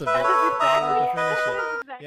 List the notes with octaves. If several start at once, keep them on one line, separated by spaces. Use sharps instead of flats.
B4 E5
A4 B4 C#5
E5 A#5 D#6
B3
B4 D#5
A#4